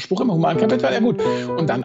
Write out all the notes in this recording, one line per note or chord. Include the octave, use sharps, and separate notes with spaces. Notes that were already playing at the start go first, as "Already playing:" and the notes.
G3
B2 A4
G3
A4
B2 B4
B4
G3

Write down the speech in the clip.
Spruch immer Humankapital, ja gut. Und dann